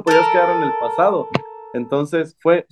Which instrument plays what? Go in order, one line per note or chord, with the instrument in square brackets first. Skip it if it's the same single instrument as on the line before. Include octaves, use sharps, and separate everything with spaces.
[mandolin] A4 A#4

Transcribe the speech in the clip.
podías quedar en el pasado. Entonces fue,